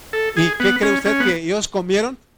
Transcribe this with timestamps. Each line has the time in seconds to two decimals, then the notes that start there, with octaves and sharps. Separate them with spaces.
0.13 A4
0.37 G#4
0.60 B3
0.83 C#4
1.06 C#4
1.20 B3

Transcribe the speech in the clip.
¿Y qué cree usted que ellos comieron